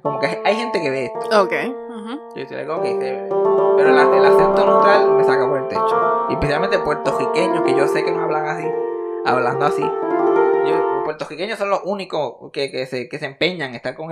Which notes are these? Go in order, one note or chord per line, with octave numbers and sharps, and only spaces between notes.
A3
A#3
G3
G3
A3
G3
C4
A3
G3
A3
G3
G3
A3
A3
G4
A3
A#3
A3
A#3
A3
A#3
E4
F4
G4
A4
A4
A4
A#4
A4
A#4
G4
A4
E4
F4
G4
A4
A#4
A#4
A4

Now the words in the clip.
Como que hay gente que ve esto. Ok. Yo te digo, ok, chévere. Pero el, el acento neutral me saca por el techo. Y especialmente puertorriqueños, que yo sé que no hablan así, hablando así. Yo, los puertorriqueños son los únicos que, que, se, que se empeñan en estar con